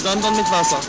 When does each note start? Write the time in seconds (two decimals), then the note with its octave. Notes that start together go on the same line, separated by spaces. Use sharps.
0.16 G5
0.21 A5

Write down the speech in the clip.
sondern mit Wasser?